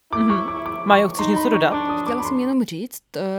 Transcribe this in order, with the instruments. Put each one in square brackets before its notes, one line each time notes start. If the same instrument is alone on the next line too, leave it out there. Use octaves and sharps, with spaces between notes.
[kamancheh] E4 [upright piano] D6
[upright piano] C#6
D6
D6
C#6
[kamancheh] D#4 [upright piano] C6
[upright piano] B5
C#6
[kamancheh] D4 [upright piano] D6
[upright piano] D#6
D6
B5
C6